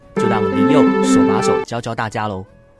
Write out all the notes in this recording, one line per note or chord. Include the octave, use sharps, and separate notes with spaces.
G3 A4
G3
C4
C4 A4
G3
C4
G3
G4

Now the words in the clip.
就让黎侑手把手教教大家喽。